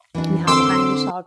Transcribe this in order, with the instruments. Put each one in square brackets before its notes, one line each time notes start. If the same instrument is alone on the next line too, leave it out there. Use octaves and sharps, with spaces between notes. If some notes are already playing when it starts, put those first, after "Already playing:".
[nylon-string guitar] E3 D4
[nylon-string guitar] D3 C4 [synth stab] C6 D6 E6